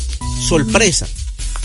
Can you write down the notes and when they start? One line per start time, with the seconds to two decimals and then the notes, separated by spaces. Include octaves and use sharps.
0.21 B2 B5
0.37 B2
0.51 A3
0.67 A3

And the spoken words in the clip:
Sorpresa.